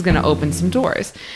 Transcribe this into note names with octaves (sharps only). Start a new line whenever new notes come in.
F2 E3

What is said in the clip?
going to open some doors.